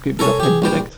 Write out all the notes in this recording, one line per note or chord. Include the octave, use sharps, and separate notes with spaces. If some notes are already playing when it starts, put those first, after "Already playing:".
A4 A#4 C#5 G#5 A5
G4 G#4
A#1 G3 G5